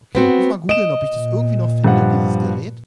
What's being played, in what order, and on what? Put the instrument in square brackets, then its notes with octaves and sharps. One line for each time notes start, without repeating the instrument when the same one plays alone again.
[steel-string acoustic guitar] B3 C4 F#4
[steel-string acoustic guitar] D#5 [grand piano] D7 E7
[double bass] A#2
[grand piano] G2 F3 F#5